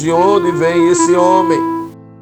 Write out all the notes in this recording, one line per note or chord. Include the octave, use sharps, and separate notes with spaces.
E4
F4
E4
F4
E4
F4
E4
F4
E4
F4
E4
F4
E4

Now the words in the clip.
de onde vem esse homem.